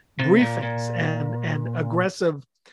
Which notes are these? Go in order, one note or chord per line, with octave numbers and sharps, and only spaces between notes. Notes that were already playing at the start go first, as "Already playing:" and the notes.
C3
A#2
A#2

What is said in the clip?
briefings and and aggressive